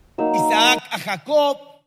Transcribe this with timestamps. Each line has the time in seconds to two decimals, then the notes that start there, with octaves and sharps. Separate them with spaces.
0.18 F#3 A#3 D#4 E6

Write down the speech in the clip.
Isaac a Jacob